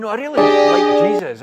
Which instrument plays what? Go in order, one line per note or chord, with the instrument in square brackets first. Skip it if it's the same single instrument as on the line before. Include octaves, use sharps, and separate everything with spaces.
[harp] D4 [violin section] G4 D#5 [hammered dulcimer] G#4 [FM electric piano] D5